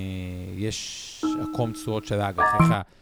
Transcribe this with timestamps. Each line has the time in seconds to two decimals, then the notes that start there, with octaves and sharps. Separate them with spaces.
1.23 D#4 E6
2.38 D#5 F#5 A#5 D6 G#6 A6
2.59 E3 C6 E6 D7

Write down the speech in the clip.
יש עקום תשואות של האג"ח, איך ה...